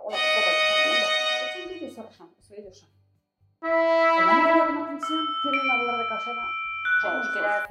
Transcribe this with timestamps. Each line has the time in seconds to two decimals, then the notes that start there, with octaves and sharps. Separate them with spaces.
0.13 D#5 F#5
3.64 E4 E5
5.03 E6
5.54 D7
6.85 F#6